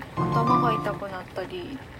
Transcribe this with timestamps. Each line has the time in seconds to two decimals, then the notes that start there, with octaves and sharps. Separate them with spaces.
0.17 D2 D3 F3 C6
0.32 C6
0.47 D3 F3 D6